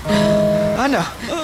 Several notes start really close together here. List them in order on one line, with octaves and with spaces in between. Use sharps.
D#3 G#2 E3